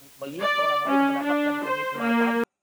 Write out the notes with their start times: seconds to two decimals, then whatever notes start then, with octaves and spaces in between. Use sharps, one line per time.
0.41 D5
0.87 C#4
1.23 D4
1.65 C5
1.99 A#3